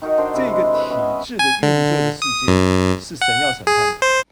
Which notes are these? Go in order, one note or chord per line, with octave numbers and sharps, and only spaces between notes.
D#3 D#4 F#4 A#4
D4 A#4 C5
C3 E4
G#3
B4 C#5 D#5 E5
B3 C#4
G#5
D3
D#6
F#2
F#5
G#4
C5